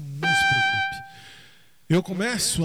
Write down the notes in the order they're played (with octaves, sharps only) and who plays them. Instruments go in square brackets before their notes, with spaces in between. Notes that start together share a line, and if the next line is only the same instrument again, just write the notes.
[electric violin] G5